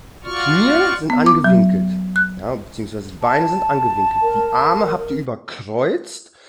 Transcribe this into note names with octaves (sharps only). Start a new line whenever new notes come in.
F4 F#4 D5 C#6 F6
B3
D6
F#3
F#6
A5
A#4